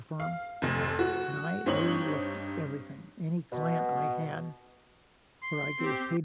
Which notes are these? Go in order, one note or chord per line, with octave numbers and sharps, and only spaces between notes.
F5
F1 F2
F#4
G2 C4 D#4 C#5 C#6 F#7
B2
C6
C4 G4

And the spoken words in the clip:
Firm, and I they looked at everything. Any client I had where I was paid